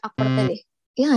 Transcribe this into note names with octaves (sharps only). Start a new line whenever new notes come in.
C3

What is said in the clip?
awkwardnya deh. Iya